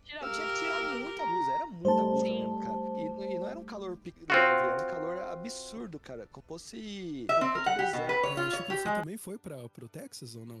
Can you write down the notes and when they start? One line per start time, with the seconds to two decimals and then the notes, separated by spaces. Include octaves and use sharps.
0.23 G4 A#4 F5 E6
1.19 A#5
1.85 G3 A3 D#4 C5 A5
4.30 C4 F4 F#4
7.29 E5
7.41 C4
7.55 A#4
7.66 F#5
7.79 G4
7.93 B2
8.09 B4
8.23 C#5
8.37 F4
8.53 C#5
8.70 G4
8.86 G#3